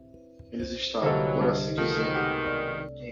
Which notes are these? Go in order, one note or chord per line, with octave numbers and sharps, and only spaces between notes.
D3 E3 F#3 A#3 A4 C5 D#5
G2
G#2 B2 D#3 F3
G4 F#5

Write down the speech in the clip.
Eles estavam, por assim dizer, em